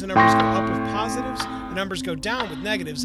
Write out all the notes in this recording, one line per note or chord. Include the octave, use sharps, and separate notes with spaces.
A2 G5 C6 C#6 A#6